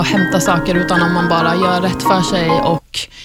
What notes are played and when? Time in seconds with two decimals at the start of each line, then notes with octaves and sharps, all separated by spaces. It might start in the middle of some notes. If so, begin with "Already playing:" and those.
Already playing: C3
0.09 D#3
0.17 G6 A#6
0.32 C#4
0.46 F6 G#6
0.53 D#3
0.75 D#3 G6 A#6
0.93 G6
0.96 D#3 F6 G#6
1.18 A#3 D#6 G6
1.40 A#3 C#6 F6
1.62 A#3 C6 D#6
1.84 C3
2.05 D#3 A#5 C#6
2.28 A#3
2.49 C#4 G#5 C6